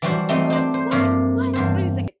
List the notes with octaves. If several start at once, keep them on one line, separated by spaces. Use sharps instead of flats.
E3 F#3 G3 D4 F#4 C5
E3 A3 C4 D#4
D4 C5
C5
G2 C3 F3 A#3 F5
E2 G2 C5